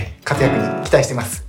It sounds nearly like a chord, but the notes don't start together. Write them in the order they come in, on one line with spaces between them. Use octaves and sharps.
G2 E3 A3 C#3 F#3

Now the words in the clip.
活躍に期待してます。